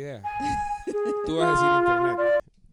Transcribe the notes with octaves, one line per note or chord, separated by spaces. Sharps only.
G#5
G#4
F4
D5